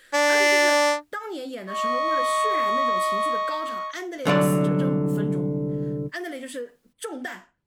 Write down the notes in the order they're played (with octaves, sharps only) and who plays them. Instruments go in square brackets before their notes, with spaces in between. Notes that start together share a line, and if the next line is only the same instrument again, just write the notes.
[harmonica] D4
[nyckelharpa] D#5 C#6
[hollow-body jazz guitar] C2 D3 F#3 D5